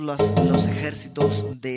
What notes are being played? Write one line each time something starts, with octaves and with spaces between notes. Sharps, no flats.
G#2 G#3
F2 F3
G#2 G#3
G#2 G#3